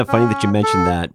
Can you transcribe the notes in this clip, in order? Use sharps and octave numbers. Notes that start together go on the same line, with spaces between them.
C#4
A4